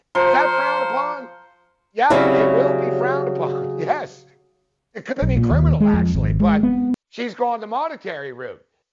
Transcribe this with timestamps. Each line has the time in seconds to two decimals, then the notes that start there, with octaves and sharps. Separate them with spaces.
0.15 F3 C5 A#5 C7 C#7
2.10 C#3 F#3 G3 C4 C#4 E4
5.22 B1
5.37 A#2
5.51 D#2
5.80 G#3
5.94 F2
6.14 G#1
6.40 G#3
6.63 B3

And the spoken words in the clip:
Is that frowned upon? Yeah, it will be frowned upon. Yes. It could be criminal, actually, but she's going the monetary route.